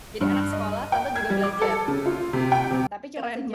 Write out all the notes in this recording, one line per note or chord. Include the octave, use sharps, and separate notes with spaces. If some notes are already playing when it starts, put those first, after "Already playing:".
G2
D#5
G5
G#6
G3
D6
A4
C#3
F4
C3
G5
C3